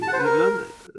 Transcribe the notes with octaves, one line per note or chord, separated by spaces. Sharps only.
A5
F#5
C5
B4
A#4